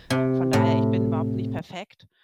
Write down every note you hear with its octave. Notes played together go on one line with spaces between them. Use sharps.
C3
A2